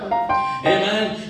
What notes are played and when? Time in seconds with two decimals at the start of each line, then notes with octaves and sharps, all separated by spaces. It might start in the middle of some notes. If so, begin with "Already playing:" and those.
0.11 F5 A#5
0.29 G5 C6
0.66 D#5 G5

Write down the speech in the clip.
Amen.